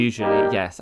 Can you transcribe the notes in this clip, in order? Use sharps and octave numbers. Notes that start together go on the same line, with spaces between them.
G3 A#3 D#4 G4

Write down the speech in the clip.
Usually, yes.